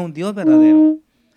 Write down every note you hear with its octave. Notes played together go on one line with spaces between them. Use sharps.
D#4